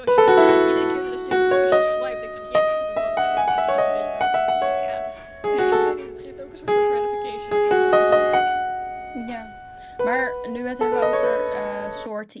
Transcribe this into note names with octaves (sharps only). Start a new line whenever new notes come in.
B4
A4
F#4
E4
F#4
F#4
C#5
D#5
D#5
E5
F#5
G#5
F#5
E5
C#5
D#5
F#5
E5
F#5
C#5
G#4
F#4
A4
G#4
G#4
F#4
D#5
D#5
F#5
B4
A4
B4
D#5
C#5
B4